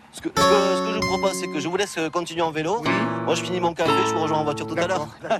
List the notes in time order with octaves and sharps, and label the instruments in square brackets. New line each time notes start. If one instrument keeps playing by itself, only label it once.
[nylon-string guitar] F#3 C#4 [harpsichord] A4 C#5
[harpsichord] C6
[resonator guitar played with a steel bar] A#2 E3 C#4
A2 C#4 A4 A#5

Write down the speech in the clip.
Ce, que, ce, que, ce que je vous propose, c'est que je vous laisse euh, continuer en vélo. Oui. Moi, je finis mon café, je vous rejoins en voiture tout à l'heure. D'accord.